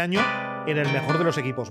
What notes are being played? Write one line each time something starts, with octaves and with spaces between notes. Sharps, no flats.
C3 G3 G#3 B4 D5
D#3 A3 G5
D4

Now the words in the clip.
año en el mejor de los equipos